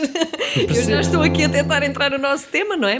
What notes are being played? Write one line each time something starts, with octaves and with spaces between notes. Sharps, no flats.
F2 E3